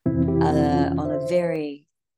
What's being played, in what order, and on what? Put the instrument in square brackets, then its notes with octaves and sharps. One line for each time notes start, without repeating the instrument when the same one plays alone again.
[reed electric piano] F2 C3 E3 C4 E4
E4 G4
C4 E4
C#4 F4
C5 E5